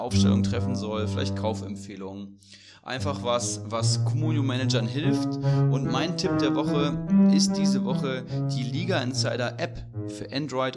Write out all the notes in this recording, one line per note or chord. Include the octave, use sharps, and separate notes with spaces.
G2
G2
G2
G2
G#2
A#2
A#2
B2
C#3
C#3
E3
D#3
E3
G3
G3
E3
C#3
A#2
A#2
G#2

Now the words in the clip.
Aufstellung treffen soll, vielleicht Kaufempfehlungen. Einfach was, was Communio-Managern hilft. Und mein Tipp der Woche ist diese Woche die Liga Insider App für Android